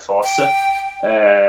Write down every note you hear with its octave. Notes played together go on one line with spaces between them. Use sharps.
G5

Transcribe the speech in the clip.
forse. Eh,